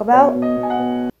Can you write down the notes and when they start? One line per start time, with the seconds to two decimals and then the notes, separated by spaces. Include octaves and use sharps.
0.13 B2 C#5
0.34 B2
0.42 D#5
0.56 B2
0.63 G#5
0.70 F#5
0.78 B2